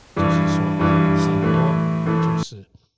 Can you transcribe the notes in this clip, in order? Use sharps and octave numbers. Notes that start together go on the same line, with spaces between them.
G2 E3 G3
G2 E3 G3
A2 E3 A3
A2 E3 A3